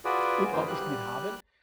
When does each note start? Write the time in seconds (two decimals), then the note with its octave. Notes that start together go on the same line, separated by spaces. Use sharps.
0.05 F4 F#4 G#4 B4 D5
0.53 F#2 D3 E3 A#3 C5
0.68 G3 F#6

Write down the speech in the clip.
und auch gespielt haben,